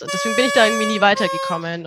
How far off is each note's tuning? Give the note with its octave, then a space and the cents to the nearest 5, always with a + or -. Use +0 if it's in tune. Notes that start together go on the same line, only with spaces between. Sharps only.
C#5 +45
C#5 -45